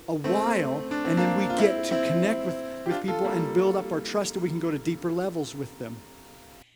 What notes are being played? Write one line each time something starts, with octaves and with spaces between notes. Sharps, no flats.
A3 C4
D4
C4
A#3 D4
F4
C4 E4
C4 E4
G4
D4 F4
F4 A4
G3 A#3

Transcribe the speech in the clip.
a while, and then we get to connect with, with people and build up our trust, and we can go to deeper levels with them.